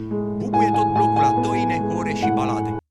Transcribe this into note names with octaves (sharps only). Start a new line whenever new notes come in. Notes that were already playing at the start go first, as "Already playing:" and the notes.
Already playing: A2
G#3
A2 G#5
G#5
A2 G#5
G#5
B3
G#3
A2 F#5